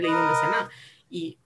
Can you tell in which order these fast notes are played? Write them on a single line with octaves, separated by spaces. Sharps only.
D#5 B4 A#4